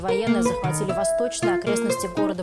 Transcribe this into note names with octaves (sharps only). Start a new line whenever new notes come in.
A#4
A#3
B4
D#3
E4
F4
A#3
C5
D#4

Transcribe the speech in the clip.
военные захватили восточные окрестности города